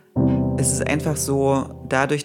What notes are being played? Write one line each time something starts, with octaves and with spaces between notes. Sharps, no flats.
E2 C3 E3 G3